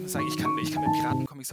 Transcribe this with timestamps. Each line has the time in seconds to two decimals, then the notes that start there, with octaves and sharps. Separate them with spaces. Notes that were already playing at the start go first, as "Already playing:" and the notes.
Already playing: F#3
0.14 D#3 C#6
0.38 D#3
0.45 C#6
0.62 D#3
0.76 G#5
0.86 D#3 A5
1.10 C3